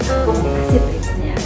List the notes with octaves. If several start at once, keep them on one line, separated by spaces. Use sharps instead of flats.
C4
E3
C#3